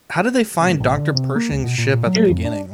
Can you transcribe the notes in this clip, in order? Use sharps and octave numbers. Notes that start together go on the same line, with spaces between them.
A1
D3
C3
A#3
C#2
B2
A#2
A#2
F#3
F2
D4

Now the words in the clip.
How did they find Dr. Pershing's ship at the Dude, beginning?